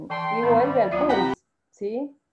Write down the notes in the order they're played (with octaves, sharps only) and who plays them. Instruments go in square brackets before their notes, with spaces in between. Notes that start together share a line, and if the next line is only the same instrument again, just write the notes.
[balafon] E3 A5 [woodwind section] A4 G5 C6
[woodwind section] G#2 A3 [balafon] D#3 B3 B5
[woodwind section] G3
[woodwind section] D#2 F#3 B3 [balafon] F4 D5 E5
[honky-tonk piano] C3 G4 F#5 [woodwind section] A#5 B5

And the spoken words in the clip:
y vuelve al pubis, ¿sí?